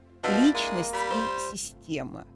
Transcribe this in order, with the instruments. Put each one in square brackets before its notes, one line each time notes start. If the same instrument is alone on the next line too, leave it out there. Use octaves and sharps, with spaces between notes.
[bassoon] B2 [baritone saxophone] F3 [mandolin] D4 E4
[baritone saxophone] G#3 [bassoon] A#3
[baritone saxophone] G3 [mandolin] B5
[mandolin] C5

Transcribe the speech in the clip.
личность и система.